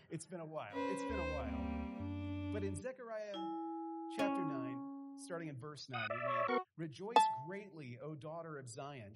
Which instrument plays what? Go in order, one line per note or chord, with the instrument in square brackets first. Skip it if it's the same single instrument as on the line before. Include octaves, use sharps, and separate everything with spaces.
[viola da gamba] C#4 B4 C5
[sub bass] D2 [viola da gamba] C5
[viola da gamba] G3 A#3 C4
[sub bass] F#2 [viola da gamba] D4
[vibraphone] E4 G#5
[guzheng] C#4
[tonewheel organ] F#5 D#6
D5 E5
[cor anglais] C#5
[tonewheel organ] B3 A#4 C#6 [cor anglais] F#4
[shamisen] E5 A5